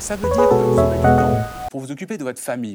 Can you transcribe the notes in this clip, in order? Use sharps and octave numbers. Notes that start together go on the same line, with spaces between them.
E2 B4
C#5
G#4 B4
B2 G#3 B3 F#4 A4
E2 C#5 E5
B2 G#3 B3 D#5 F#5
D#5 F#5
A2